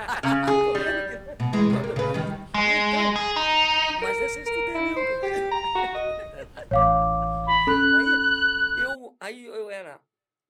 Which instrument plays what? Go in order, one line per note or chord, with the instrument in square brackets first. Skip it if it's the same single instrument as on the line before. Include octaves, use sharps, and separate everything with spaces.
[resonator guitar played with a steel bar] C#3
G#4
G3
[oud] B2
E3 G#3
C3 G3
A#3
C#3 B4
D#3 G3
[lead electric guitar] G#3
G#4
D#4
[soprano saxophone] A#4
A#4
E4
C5
G4
A#5
F#4
D#5
[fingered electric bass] A1 [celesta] C#5 F5 D6
[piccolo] B5
[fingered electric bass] C#4 [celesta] A4 B5 [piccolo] F#6